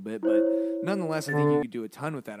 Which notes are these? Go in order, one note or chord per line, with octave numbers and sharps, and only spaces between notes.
E4 C5 C#5
D3 A6